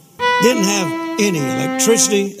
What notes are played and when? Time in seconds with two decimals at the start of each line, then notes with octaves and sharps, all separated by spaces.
0.21 B4
0.53 E4
1.36 C4